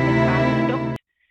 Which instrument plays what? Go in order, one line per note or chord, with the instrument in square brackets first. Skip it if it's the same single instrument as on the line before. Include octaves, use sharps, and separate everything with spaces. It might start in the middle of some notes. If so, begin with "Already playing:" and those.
Already playing: [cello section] D2 C3 D#3 E4